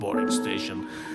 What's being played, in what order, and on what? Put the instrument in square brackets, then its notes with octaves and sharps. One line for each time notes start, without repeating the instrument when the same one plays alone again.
[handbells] B3 A4 C#5 A5 E6 G#6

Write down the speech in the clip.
Boring Station.